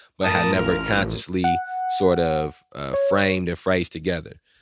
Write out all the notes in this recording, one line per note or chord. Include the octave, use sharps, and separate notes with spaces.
F2 A2 F3 A#4 A5 D#6
A1 F6
F#5
C#5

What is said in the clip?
but had never consciously sort of uh, framed and phrased together.